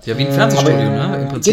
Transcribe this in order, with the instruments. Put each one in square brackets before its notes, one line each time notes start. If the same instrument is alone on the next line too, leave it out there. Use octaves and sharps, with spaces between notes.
[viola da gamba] C#3